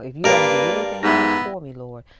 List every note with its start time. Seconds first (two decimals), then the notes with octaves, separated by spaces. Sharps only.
0.24 G2 A#3 A#4 B4 D5 F5 D7
1.03 G#2 B3 E4 A#6